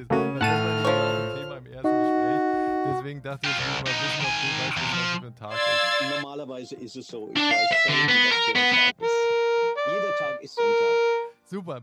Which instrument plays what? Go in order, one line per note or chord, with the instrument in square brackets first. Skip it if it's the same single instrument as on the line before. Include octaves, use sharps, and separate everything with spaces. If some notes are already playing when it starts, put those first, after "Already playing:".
[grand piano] C#3 C#4 [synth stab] A3 A#3 F#4
[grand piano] A2 [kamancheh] A4 F6 [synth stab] F#5 A5 D#7
[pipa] F3 C#5
[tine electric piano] D#4 D#5 [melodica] F#4
[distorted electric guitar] F4 G4
C2
B3 D#4
D#3 G#5
E2 C3
F3
[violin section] D5 F5 C6 E6 G#6 A6
[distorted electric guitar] D4
F5
E5
D3
B3
A#4
B3
B3
[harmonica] A#4
D5
A#4